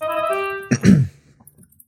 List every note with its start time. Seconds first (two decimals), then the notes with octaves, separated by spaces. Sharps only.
0.01 D#5
0.08 E4
0.15 D#5
0.23 E5
0.30 G4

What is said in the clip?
I